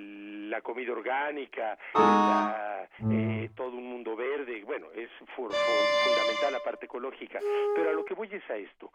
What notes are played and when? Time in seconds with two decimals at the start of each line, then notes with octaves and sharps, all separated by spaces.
1.95 G#3 D#4 F#4 A4 D#6
2.99 A2
5.52 D5 C6
7.40 G#4